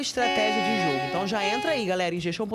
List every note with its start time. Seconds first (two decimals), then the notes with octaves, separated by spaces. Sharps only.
0.20 C#4 F#4
1.40 G#4